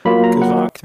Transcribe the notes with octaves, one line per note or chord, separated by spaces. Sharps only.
F#3 A#3 F4 B5
A#5
F#5